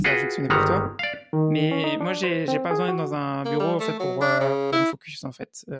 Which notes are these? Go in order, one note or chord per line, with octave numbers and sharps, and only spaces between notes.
F4 F#4 G#4 B4 G5
G1 D#3 G3 G#3 F#5 A#5
D5 F5
D#3
C#4
D#4
D4
C5
C4
G#4
F#4
A#3
G3
A3
F#3
D4
C#3
E4